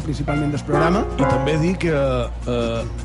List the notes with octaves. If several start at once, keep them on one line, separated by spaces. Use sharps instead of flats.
F5
F4 F#4 G#4 D5 F5 G5
C4 C#4 B4 F5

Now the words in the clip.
principalment del programa, I també dir que, eh,